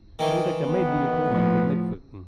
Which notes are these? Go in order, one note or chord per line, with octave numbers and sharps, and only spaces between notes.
D#3 E3
B1 B3
A2 F3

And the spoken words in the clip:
มันก็จะไม่ดีของมัน มันไม่ฝึก